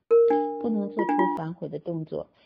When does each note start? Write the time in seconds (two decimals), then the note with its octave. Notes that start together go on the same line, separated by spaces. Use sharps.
0.11 A#4
0.30 D4
0.99 F4
1.09 D4
1.19 F4